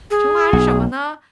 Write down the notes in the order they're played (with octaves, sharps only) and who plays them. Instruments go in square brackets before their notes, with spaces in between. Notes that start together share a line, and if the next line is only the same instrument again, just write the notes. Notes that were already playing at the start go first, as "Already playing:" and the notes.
[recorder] G#4
[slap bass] B1